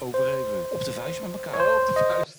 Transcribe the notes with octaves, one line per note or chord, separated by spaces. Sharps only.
C5
C#5
C5
D#5